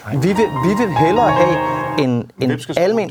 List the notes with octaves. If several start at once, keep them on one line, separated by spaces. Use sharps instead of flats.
D#2
D#3
A#5
F1
C6
D#2
D#2 A#5
F1
G#5
D#2
A#5
D#3
C#5
D#2 C5
D#3
F1